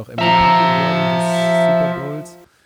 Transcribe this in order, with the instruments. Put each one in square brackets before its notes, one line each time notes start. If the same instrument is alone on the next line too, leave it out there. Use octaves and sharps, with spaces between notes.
[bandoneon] F3 [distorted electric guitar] E5 A#5